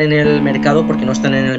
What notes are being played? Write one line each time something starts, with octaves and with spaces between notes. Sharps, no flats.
A3 D4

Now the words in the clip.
en el mercado porque no están en el